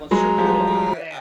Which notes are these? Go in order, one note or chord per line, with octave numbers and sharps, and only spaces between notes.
F#3 G#3 A#5 B5
F3 G3